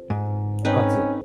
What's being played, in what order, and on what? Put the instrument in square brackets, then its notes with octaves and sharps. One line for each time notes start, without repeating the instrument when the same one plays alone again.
[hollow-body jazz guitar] G#2
[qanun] C4 D#4 B4 [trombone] C#4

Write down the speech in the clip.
月